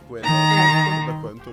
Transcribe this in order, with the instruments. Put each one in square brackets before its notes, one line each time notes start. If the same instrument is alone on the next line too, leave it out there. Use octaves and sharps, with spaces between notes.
[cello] D#3 [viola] A#5